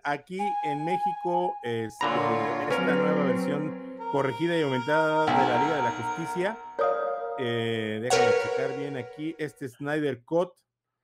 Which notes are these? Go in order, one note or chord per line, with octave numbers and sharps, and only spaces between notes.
G#5
A#2 D3 F4 C#5 A#5 B5
F#3 C4 C#4 A#4 B4
A#4
B1
A#4 C#5 D5 F5 D#6
A#4 B4 C#5 F#5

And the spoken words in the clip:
Aquí en México, este, esta nueva versión corregida y aumentada de la Liga de la Justicia. Eh, déjame checar bien aquí. Este Snyder Cut